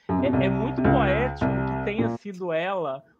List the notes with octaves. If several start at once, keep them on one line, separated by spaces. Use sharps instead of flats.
F#2
C3
B2
C2 C3
C3
C#2 C#3
C2 C3
A#2